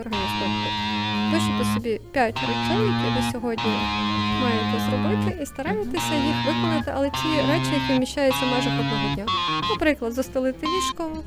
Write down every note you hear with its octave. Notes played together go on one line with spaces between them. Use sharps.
G#2
C3
A#2
A#2
G#2
A#2
C3
C#3
F#3
F3
D#3
F3
C4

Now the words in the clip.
організм. Тобто пишете собі 5 речей, які ви сьогодні маєте зробити, і стараєтеся їх виконати, але ті речі, які вміщаються в межах одного дня. Наприклад, застелити ліжко,